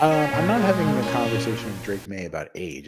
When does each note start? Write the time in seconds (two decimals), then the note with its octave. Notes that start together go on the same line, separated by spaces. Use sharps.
0.11 C#4
0.33 A#2
0.56 G#3
0.79 A#2
1.02 C#4
1.25 A#2